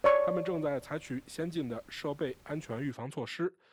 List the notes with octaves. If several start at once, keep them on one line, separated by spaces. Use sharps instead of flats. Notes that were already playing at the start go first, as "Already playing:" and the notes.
C#5 D5 C#6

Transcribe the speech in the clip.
他们正在采取先进的设备安全预防措施，